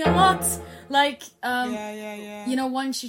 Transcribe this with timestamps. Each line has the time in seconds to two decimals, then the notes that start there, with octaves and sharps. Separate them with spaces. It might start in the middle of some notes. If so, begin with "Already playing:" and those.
0.04 E2 F3 A4 F5 G#5 D#6